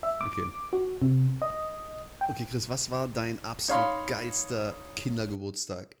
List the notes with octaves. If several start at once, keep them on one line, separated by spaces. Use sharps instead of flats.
E5
D6
F#4
C3
D#5
G5
D#4 C#5 F5 B5 C6